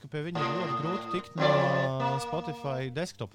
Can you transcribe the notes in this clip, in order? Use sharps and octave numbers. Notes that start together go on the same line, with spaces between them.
A2
F2 F3 D5
A#3